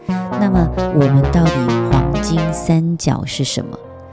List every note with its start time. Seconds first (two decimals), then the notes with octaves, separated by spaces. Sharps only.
0.09 F#3
0.31 B2
0.54 B1
0.77 F#3
1.00 C#3
1.23 C#2
1.45 F3
1.68 A#2
1.91 A#1
2.14 G#3
2.37 F3